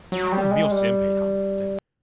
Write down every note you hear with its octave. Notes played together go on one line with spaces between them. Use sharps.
F#3
G3
G#3
G3